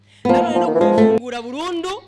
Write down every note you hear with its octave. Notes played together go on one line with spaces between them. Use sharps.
B3
F3 A#3
F3
D#3
E3
F3 G#3
A3